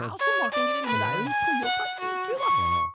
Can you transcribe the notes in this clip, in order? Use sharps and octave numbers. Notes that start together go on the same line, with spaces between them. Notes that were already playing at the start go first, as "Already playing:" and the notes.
C#5
D5
B4
G#5
F#5
F#4
C#6